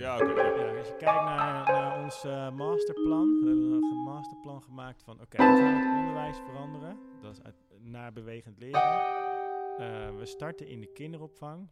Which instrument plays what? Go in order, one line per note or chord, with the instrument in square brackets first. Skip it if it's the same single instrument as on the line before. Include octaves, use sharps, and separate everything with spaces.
[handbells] C#4 G4 A4 C#5
A4 C5 C#5 G5
D#5 G#5 C#6 D6
A5 D#6 E6
C5 G#5
[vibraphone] G#4
D#4
G#5
[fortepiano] C4 B4 A5
[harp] G4 D#5 F#5 G5